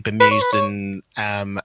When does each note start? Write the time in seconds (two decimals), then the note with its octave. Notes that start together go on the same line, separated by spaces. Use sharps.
0.20 B4
0.31 C#5
0.41 B4
0.52 C#5